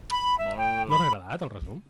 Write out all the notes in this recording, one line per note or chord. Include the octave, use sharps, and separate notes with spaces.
B5
E5
G5
B5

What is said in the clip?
molt... No t'ha agradat, el resum?